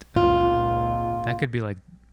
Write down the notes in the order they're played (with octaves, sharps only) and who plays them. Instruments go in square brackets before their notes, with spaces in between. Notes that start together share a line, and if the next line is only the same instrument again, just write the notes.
[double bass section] G#1 C#2 A#2 [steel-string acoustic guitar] F4